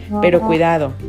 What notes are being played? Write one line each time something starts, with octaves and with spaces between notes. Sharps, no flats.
G#3
B3
A3